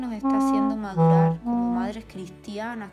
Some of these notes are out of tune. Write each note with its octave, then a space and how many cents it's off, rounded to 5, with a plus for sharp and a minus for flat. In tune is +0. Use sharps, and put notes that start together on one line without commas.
C#4 -45
E3 -10
A#3 +40